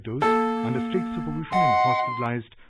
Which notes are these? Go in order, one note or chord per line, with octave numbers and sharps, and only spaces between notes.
A#3 A4
D#5 F#5 C6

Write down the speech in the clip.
dose under strict supervision in hospitalized,